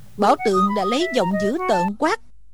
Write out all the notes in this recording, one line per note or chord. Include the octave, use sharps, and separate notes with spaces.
G#4
F#5
D#6
B5
D#6
E5
A#5
D#5
F#4
A5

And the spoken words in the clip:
Bảo tượng đã lấy giọng dữ tợn quát.